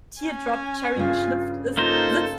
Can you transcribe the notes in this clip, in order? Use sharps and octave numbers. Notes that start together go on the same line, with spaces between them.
C#4 G#5
G2 C#3 F4
A#3 D#4 F4 A4 C5